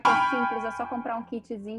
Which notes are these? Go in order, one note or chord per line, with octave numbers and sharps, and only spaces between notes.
G5 G#5 B5 C#6 F6